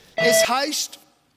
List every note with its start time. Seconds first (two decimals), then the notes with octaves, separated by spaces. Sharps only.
0.18 E3 A3 E5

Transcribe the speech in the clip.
Es heißt